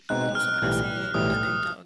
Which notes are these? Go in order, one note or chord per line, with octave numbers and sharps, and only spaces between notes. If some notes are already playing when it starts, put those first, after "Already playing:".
B2 G#3 C4 D#4 F#6
F6
B1 A2 E3 G3
B1 A2 E3 G3 D#6